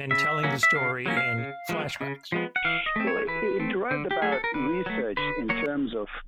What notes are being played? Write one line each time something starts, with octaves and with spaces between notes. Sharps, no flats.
C#3 E5
F#3 A#3 C#4
E5
C#3 F5
F#3 A#3 C#4
F5
C#3
F3 G#3 B3
C#3
F3 G#3 B3
F#5
E3 F5
D#5
A3 C4
C#5
E3 B4
A3 C4
D3
G4
F#3 A3 G#4
A4
A#4
D3 B4
F#3 A3
D3 B4
F#3 A#3 C#5